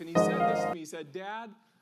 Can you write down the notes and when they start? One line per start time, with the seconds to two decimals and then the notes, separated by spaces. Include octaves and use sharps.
0.15 G#1 G#2 F3 G#3 D#5
0.40 F5